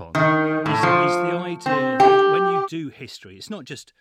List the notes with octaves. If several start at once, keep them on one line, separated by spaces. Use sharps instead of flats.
D#3
A2
F3
C4
G4